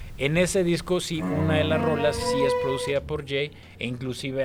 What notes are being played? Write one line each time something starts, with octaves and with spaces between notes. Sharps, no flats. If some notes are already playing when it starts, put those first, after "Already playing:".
F#2
A#3
B4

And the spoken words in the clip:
en ese disco sí, una de las rolas sí es producida por Jay e inclusive